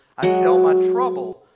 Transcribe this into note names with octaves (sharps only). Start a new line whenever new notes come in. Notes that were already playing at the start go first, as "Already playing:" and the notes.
F#3 G#3 F#4